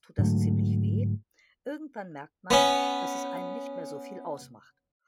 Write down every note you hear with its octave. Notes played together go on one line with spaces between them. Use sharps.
G#2 D3 F#3 A3
B3 C#4